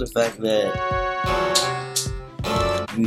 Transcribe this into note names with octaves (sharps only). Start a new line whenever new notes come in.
F#4 C#5
E2 F3 F#3
C3
F#2 F3 A3 D5 E6